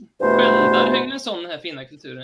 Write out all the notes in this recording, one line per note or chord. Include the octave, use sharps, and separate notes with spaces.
E2 G2 B2 A3 C5